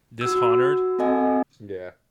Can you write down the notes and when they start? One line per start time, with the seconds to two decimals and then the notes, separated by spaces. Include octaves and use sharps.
0.21 F#4 E6
0.99 C4 A4 D#5 G#5